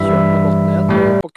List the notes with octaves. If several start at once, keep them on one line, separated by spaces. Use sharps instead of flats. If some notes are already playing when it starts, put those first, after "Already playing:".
Already playing: G2 E3 G3 E5 B5
A2 G3